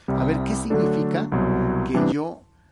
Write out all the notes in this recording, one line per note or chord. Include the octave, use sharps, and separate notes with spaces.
C2 C3 G3
D3 F#3 A3 D4 A4
C2 B2 F#3
C3 E3 G3 B3 D4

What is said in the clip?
A ver, ¿qué significa que yo